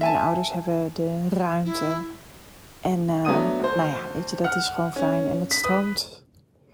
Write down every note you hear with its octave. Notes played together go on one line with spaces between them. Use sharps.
E5 G#5 A5
E4
F#3 A3 B3 D4 D#6 D#7
D2 C5
F#5 F6
C#4
B6
B4 D#6